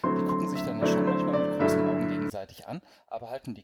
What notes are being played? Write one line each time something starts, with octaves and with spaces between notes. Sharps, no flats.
D3 F#3 A3 C4 E4 C6
C6
E5
D3 F#3 A3 C4 E4 D5
C5
D5
G2 D3 F#3 A3 E4 E5